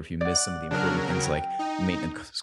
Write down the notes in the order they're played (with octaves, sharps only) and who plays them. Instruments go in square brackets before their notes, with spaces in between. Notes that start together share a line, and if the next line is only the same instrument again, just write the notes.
[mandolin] D5 F#5
[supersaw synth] C#3 F#3 A#4 [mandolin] D4 F6
[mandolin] G5
[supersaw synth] D#4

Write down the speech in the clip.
if you miss some of the important things like maintenance